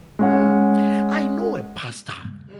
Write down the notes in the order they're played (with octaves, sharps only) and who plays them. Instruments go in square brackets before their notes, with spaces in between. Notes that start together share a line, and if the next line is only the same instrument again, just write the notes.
[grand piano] G#3 C#4 F#5